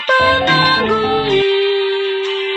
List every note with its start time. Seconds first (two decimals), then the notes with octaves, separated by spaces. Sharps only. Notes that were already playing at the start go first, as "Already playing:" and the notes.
0.20 F#2 E5
0.41 F#5
0.48 D#3
0.62 A5
0.76 A3
0.83 A5
1.03 F#1 G5